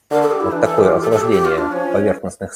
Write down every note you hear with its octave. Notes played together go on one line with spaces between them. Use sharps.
D3 A#4
A4
G4
E4
E3 D4
A4
G4
F4
G4
A4
A4
G4
G4
F4
D4
F3 C#4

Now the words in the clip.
Вот такое охлаждение поверхностных